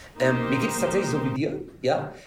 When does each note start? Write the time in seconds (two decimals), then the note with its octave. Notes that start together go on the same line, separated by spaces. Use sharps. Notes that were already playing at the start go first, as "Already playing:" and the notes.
0.18 A#3 D#4 G4 C5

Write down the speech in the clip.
Ähm, mir geht es tatsächlich so wie dir, ja.